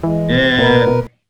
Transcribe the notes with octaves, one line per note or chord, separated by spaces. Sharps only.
E3 G#3
A#2 A#4 B4
B2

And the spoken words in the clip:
É,